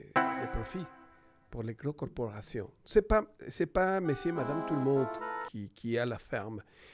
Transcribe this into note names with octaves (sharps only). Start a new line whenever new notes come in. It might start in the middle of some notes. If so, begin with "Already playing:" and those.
C4 E4 F#5
G4 F#5
G#3 C4 E4
A3 E4 F4 A4
A4 B4 A#5 F6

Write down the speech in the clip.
des, profits pour les grosses corporations. Ce n'est pas, pas monsieur, madame, tout le monde qui, qui a la ferme